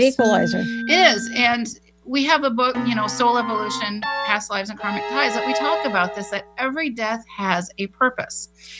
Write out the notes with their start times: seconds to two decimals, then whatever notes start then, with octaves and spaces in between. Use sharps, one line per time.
0.19 A#3 G6
2.75 C3 B3
3.39 A#4 C6
4.03 C#4 C#5 A5
4.80 G#4 E5 A#5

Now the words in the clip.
Great equalizer. It is. And we have a book, you know, Soul Evolution, Past Lives and Karmic Ties, that we talk about this that every death has a purpose.